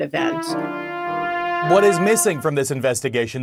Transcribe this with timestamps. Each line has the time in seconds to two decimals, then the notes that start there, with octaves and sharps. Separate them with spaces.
0.17 E4
0.45 C3 D#3 F#3 A#3 D4 F4
1.05 G2 D#3 G3
1.63 C3 E3 G#3